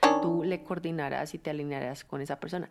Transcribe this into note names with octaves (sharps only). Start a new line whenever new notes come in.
D#3 C#4 D4